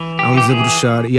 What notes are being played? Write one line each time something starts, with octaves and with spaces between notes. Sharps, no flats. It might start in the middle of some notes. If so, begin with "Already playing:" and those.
Already playing: E3
G4
E3 G4
G#4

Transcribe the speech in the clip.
há um desabrochar e